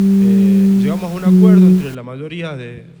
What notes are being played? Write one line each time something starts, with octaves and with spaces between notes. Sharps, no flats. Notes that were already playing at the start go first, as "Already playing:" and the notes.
Already playing: G3
F#3